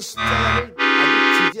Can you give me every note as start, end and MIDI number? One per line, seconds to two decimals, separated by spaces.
0.17 0.58 39
0.17 0.58 46
0.17 0.58 57
0.17 0.58 86
0.17 0.58 87
0.78 1.47 61
0.78 1.47 63
0.78 1.47 65
0.78 1.47 67
0.78 1.47 68
0.78 1.47 71